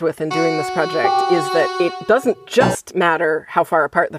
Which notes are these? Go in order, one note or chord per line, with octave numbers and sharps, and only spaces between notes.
F#4
G4
B1 G3